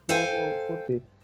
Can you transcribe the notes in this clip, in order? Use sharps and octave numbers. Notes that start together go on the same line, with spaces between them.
A4 C5 F5 G5 G#5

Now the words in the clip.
for, for ter.